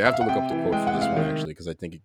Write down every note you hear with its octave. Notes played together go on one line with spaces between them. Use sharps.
E5
F5
F#5
C3 G5
E3
G#3 G5
F#5
C3
F5
D#3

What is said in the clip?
I have to look up the quote for this one actually because I think it